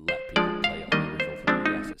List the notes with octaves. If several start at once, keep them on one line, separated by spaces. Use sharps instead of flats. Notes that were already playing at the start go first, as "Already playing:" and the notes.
C5
F3 G#3 D4 D5
F5
D#3 G3 A#3 D4 D#5
C5
F3 G#3 C4 D4
D#4